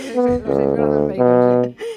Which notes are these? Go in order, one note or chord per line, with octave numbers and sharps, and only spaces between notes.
B3
C#2
D2
B2